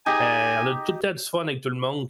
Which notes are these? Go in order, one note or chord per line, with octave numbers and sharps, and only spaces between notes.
D#4 G4 G#4 G#5